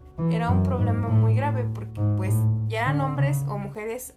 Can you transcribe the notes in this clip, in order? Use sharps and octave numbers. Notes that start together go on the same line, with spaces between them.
E3
F#2
G#2
A2
A2
G#2
A2
D3
C#3